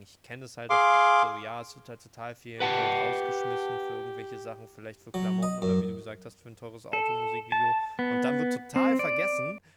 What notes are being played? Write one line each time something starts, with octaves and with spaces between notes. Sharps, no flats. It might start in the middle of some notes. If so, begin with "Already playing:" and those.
G#4 F5 C6 D6
G4 B4 F#5 A5
F#3
D#5
F#2
A4
A5
B3
C4
D5